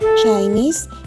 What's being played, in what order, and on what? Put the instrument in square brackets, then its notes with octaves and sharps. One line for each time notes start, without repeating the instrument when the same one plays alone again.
[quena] A4